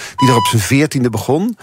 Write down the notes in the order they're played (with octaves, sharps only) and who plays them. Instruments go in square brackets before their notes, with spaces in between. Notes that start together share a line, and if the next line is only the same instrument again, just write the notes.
[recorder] B5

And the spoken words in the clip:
Die er op zijn veertiende begon.